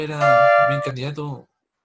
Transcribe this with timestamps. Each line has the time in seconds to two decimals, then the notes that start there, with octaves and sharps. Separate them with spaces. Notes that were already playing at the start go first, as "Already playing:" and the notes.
0.21 D5 F5